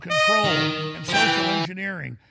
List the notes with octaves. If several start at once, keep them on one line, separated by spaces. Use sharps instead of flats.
D#5
D#3
F3
E3 G5